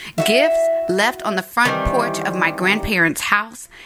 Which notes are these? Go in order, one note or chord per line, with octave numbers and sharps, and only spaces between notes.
E4 F#4 E5
D#3 E3 G3 C4